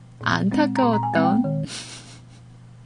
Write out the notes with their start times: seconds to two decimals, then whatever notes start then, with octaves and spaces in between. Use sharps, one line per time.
0.21 A#2
0.52 G#3 C4
0.77 A#5
0.82 A#2 C6
0.93 A#5
1.03 G#5
1.14 G#3 C4
1.24 G5
1.44 D#3